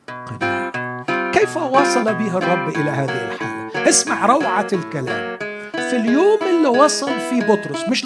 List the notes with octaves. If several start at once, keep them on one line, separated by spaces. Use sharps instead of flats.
B2
G3 C4 F4
B2
G3 C4 F4
B2
G3 C4 F4
B2
G3 C4 F4
A2
F#3 A#3
A2
F#3 A#3
A2
F#3 A#3
A2
F#3 A#3
G#3
B3 E4
G#3
B3 E4
G#3
B3 E4
G#3
E4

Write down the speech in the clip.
قناع. كيف وصل به الرب إلى هذه الحالة؟ اسمع روعة الكلام. في اليوم اللي وصل فيه بطرس مش